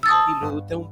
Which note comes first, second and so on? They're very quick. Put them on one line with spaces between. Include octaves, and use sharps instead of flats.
E6 A6 D#6 A5